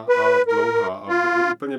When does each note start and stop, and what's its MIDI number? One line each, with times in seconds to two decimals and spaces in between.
0.09 0.42 71
0.48 0.87 70
1.09 1.52 65